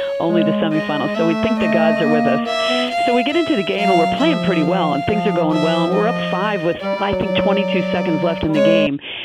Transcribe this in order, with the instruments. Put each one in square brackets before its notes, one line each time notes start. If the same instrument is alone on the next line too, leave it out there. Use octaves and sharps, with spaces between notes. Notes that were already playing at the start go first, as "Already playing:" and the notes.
Already playing: [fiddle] C#5
[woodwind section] G#3
[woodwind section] G#3 [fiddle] D#5
[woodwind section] A3 [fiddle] E5
[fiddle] D#5
[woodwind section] A3
A#3
[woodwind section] A#3 [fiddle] E5
[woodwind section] B3
[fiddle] F5
E5
[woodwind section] F#3 [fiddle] F5
[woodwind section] F3 [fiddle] E5
[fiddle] F5
[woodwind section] F3
[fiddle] E5
D#5
[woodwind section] G3 [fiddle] D5
[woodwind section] G3
F#3
[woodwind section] F#3 [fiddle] D5
[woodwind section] G3
[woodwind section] G#3 [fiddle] C#5